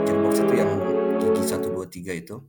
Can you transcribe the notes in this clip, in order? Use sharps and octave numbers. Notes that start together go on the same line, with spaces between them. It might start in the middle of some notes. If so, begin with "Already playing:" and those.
Already playing: E3 G#3 C#4
G4
F#3 A3 C#4 G#4
A4